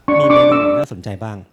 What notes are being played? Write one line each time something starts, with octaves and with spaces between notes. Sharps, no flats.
D4 C#6
C#6
D4 D6
D4 E6